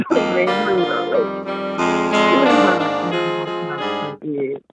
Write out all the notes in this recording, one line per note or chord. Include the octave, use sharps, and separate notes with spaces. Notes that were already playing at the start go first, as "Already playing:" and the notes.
F2 D#3 A#3
D3 G3 A#3 F4
D3 G3 A#3 F4
F2 D#3 G3
F2 D#3 G3
F2 D3 G#3
F2 D3 G#3
G#2 D#3 A#3 D4
G#2 D#3 A#3 D4
F3 G#3 C4 F4 G#4
F3 G#3 C4 F4 G#4
G#2 G3 D4 G#4